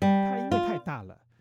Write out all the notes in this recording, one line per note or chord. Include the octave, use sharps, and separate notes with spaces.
G3
F4